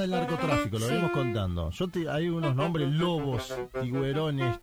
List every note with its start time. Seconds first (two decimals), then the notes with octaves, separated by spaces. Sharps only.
0.12 B3
0.27 B3
0.38 C4
0.50 D4
0.89 F4
2.42 E4
2.60 G3
2.79 F3
2.99 E3
3.17 D3
3.32 D3
3.37 C3
3.49 C3
3.56 B2
3.74 C3
3.94 E3
4.13 G3
4.40 F4